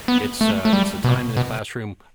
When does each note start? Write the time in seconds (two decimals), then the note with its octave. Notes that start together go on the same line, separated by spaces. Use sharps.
0.08 B3
0.41 A3
0.65 A3
0.73 G3
1.04 B2
1.37 B2